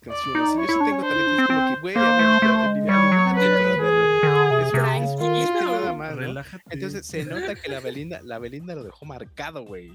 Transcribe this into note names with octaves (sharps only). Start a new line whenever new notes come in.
D5
D#4
E4 C#5
E4
D4
C#4
D4 C5
E4
D4
C4
C4
A#3 C5
A3
A3
G#3
G3 C#5
F#3
B4
D#3
E3 G#4
D#3
D#3
D3
C3
C3
C#3
D#3 F4